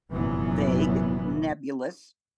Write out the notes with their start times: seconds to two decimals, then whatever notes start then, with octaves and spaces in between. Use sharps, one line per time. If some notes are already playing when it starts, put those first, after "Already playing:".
0.12 F1 F#2 A#2 E3 F#3 B3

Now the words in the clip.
vague, nebulous,